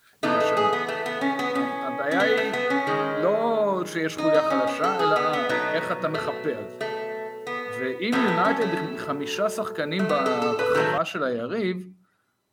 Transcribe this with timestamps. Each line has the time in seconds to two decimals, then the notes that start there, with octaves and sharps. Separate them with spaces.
0.23 A2 E3 A3 D#4
0.40 A4
0.57 G#4
0.73 B3
0.88 A3
1.06 B3
1.21 C#4
1.39 B3
1.55 C#4
2.11 C#4
2.20 B3
2.37 A3
2.53 B3
2.70 C#4
2.87 D#3 G#3
4.18 D#4
4.34 D#4
4.50 C#4
4.67 B3
4.84 A4
4.99 G#4
5.16 B3
5.33 B3
5.49 B2 F#3 A3 D#4
6.14 A3
6.81 A3
7.47 B3
8.12 A2 F#3 A3 B3
8.28 B3
8.45 C#4
8.61 A3
9.99 A3
10.09 B3
10.26 A4
10.42 A4
10.59 B4
10.75 D#3 F#3 A3 A4